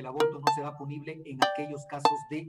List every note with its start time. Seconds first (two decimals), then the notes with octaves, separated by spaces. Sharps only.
0.20 A#4
0.47 A5
1.42 D5 G5
2.05 A5